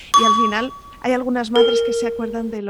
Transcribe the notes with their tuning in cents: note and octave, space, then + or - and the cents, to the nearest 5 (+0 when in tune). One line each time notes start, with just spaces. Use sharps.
C#6 +40
A#4 -5